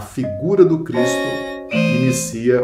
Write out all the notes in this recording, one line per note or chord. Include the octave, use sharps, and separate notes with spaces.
D#5
C#4 F#4 C5 D#5 A5 A#6
E3 A3 C5 D5 D#6 D7 E7 F#7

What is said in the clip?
figura do Cristo, inicia